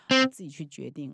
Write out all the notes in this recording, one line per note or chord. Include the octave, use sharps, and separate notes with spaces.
C4